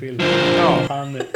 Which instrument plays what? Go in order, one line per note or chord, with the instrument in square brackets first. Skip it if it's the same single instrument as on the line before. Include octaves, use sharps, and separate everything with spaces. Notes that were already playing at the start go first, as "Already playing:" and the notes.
[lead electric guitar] D3 F3 [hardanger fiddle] A#4 C5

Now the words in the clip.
film är det. Ja. Och han,